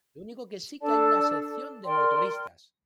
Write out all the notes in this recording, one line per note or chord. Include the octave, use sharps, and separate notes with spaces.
D4 A4 D5 A5
A#4 D5 G5 C6